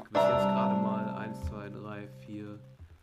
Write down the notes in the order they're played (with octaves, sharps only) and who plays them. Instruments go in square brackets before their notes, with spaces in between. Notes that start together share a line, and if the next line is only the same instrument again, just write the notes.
[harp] C3 G3 [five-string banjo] D4 E5 A#5